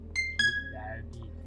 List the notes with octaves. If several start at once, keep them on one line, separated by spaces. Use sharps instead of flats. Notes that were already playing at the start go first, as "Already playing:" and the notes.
C7
G#6